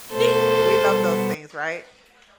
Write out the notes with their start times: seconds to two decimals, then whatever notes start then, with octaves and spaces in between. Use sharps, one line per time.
0.13 B2 A3 A4 C5
0.86 B2 G3 B3